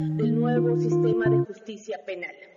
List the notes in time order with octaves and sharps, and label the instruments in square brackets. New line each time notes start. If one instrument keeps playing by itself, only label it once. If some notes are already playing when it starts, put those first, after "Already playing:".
Already playing: [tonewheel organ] D#3
[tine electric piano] A#3
F4
F4
[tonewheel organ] C#3 [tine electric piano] F4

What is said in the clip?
del nuevo sistema de justicia penal.